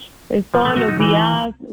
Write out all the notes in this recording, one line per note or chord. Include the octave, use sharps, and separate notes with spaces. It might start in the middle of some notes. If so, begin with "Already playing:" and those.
F3
A3
F#4
D#4
E3